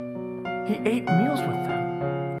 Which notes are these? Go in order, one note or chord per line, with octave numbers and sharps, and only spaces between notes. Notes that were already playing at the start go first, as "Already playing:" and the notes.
Already playing: B2 D5
F#3
F#3 F5
B2
C#3 F#5
F3 F5
F#5
F3 F5
C#3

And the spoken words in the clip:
He ate meals with them.